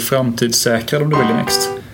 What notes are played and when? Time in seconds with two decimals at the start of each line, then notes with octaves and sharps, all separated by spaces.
1.13 G3 D#4 F#4 C6
1.47 B3 G4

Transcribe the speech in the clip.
framtidssäkrad om du väljer Next?